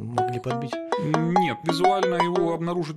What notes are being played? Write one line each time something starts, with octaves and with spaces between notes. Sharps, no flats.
F#4
A#3
E4
B4
A#3
G#5
C#4
F#5
B4
B5
G3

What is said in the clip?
могли подбить. Нет, визуально его обнаружить